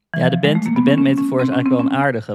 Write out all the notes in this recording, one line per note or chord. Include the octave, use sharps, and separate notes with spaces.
E3
F3
G#3
A3
A#3
B3
C#4
C#4
C#4
C4
C#4
C4
C#4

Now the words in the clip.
Ja, de, band, de bandmetafoor is eigenlijk wel een aardige.